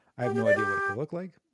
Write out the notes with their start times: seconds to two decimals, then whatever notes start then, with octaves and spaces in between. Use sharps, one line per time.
0.23 G4
0.34 G4
0.45 D5
0.56 G4